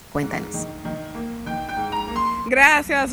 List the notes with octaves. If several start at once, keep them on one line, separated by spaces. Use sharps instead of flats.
G#2
D#3
D#3
A#3
D#3 G5
G5
G#2
A#5
A#3
C6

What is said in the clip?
cuéntanos. Gracias,